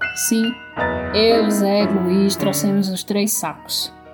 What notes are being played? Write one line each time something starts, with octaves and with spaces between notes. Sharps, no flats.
F#6 C7 E7
F7
F#1 E2 B4 D#5 A#5 A6
G#3 A#3 C4 D#4 E4
F#2 F3 C#4 E4
D3 C#4 F7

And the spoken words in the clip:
Sim. Eu, Zé, Luiz trouxemos os três sacos.